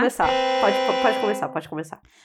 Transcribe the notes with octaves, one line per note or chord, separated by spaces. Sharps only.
C4 B4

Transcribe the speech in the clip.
começar? Pode, pode começar, pode começar.